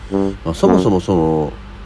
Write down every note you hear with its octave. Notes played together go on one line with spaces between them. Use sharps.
G2
F#2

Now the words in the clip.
まあ、そもそもその